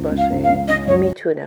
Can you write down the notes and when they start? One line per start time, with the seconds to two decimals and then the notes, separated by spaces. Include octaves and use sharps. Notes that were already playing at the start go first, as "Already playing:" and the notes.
Already playing: C#2
0.11 C#2
0.17 F5
0.31 C#2
0.43 F5
0.49 C#2
0.68 C#4 D#5
0.87 F#2 C#5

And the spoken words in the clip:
باشه می‌تونه